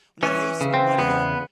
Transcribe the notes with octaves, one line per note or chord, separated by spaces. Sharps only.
E3 C#4
C#3
C4
E2 B3